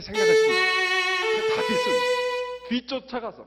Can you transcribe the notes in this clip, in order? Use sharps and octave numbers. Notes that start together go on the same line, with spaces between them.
A4
F#4
A4
B4